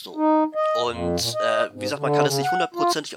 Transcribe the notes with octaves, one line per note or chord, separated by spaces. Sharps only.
D#4
D#5
F2
A#2
D#5
G#2
D3
C#3
F#5
F4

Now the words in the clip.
so. Und äh, wie gesagt, man kann es nicht hundertprozentig